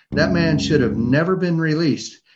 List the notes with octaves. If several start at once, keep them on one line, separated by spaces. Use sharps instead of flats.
C#2 F#2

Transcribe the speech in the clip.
That man should have never been released.